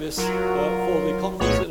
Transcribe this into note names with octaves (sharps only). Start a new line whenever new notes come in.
F#3 F4 A#4
A#1 A2 G#3 B3 C#5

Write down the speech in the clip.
this uh, for the conference in